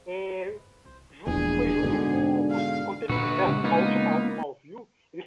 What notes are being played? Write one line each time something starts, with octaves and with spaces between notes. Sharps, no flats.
E1 A#1 E2 D4 G#4
G#2 B2 D3
F5
A#2 D3 F#4 B4
C#3 G#3 C#4
A#3 B3 D#4 F4